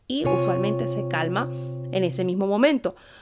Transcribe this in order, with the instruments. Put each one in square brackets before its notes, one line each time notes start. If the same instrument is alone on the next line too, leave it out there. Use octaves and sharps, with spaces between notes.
[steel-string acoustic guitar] C3 F4 C#5 G#5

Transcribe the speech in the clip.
y usualmente se calma en ese mismo momento.